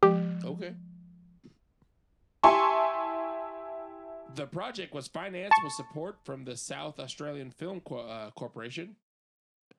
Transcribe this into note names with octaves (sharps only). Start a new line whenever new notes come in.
F3 G#3 G4
E4 G4 G#5 A5 C6 C#6
A5 C#6